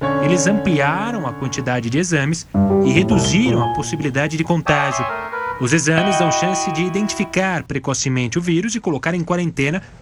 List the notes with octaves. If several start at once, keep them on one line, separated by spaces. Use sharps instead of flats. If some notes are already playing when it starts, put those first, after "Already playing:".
D3 C#4 C#5
G2
G3
E4
A2
C2
G7
A#2
G#5
C#5 D5 E5 G5 A5 D#6
C#5 E5 G#5 C6
A3 A#4
A#4 B4
E4 F#4 D#5 G5